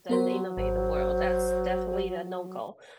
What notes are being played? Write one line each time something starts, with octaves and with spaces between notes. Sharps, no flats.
F#3 B3 A#4 C5
G#1 C5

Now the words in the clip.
then innovate the world. That's definitely a no-go.